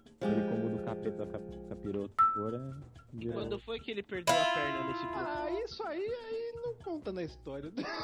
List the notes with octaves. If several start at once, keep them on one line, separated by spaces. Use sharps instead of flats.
F3 G#3 G4
E6
E4 F4